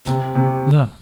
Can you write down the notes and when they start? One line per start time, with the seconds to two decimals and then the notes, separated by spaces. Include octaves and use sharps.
0.07 C3
0.35 C3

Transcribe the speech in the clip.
da.